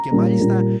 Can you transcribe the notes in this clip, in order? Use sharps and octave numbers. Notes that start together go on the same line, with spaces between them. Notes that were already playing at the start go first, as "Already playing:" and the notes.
Already playing: A#5
A#2 G3 A#3 C#4
A#2 G3 A#3 C#4